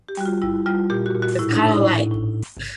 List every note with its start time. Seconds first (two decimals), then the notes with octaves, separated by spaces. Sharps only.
0.09 G4
0.17 G3 F#4
0.26 F4
0.42 G3 E4
0.66 G3 F4
0.90 A#2 G4
1.06 F#4
1.15 A#2
1.22 F#4
1.39 A2 E4
1.49 D4
1.55 D#4
1.62 A2
1.71 E4
1.88 A2
2.11 A2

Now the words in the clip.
it's kind of like